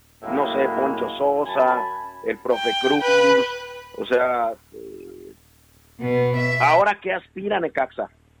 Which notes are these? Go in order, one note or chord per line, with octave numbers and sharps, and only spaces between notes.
F#2 A2 G#3 A#3 E4
F#2 G#5 A5 B5
G5
B4
B2 B3
E5